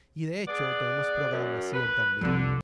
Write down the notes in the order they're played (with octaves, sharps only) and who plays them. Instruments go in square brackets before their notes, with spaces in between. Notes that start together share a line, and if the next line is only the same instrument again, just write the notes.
[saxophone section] B3 G#4 D5
F#2
B4
[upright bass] C2 F2 [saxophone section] D3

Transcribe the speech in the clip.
Y de hecho tenemos programación también.